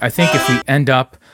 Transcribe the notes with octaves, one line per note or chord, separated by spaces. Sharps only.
D#4 F#4
C4 E4
E4 G4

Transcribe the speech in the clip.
I think if we end up